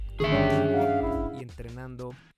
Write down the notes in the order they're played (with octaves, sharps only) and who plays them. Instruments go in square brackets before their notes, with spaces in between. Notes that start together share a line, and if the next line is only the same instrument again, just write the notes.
[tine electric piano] D3 D#3 A3 [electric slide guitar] G#4 E5 [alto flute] C#6
[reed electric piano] G2 C#4 D4 [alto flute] G4
[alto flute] F5 [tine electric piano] F#5
[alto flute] E4